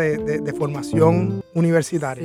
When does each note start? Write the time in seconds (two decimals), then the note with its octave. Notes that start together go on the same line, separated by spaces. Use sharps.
0.13 A3
0.32 D4
0.53 F4
0.74 D4
0.93 A2
1.13 G3